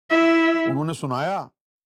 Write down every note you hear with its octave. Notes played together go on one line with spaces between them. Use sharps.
E4 E5